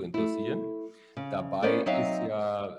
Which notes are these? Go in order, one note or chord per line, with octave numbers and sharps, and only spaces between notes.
A3 E4
C#3
B3 C#4 A#4 C5 D5
F#3 C4 D#4 E5 F5